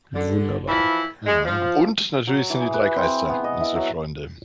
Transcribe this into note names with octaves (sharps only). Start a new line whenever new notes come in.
D3
E3 F3 E4
G#3
F3
F#3
E3
G#4
B4
C4
B3
D#5
E4
F#3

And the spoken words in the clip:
Wunderbar. Ja. Und natürlich sind die drei Geister unsere Freunde.